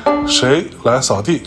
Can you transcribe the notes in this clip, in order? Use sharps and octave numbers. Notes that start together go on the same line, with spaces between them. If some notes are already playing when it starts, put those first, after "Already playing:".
D4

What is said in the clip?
谁来扫地？